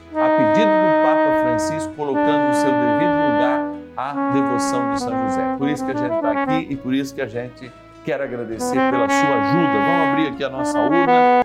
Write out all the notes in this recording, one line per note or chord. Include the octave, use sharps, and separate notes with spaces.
D#4
D4
C#4
B3
C4
B3
C4
D4
E4
D4
C#4
C4
B3
C4
C#4
C#4
D4
D4
C#4
B3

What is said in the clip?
a pedido do Papa Francisco, colocando no seu devido lugar a devoção de São José. Por isso que a gente está aqui e por isso que a gente quer agradecer pela sua ajuda. Vamos abrir aqui a nossa urna,